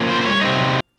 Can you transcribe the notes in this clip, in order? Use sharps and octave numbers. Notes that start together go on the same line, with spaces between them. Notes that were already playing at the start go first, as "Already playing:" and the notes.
Already playing: F3 A#3 C#4
C5
C5
C#5
C3 G3 C4 D#4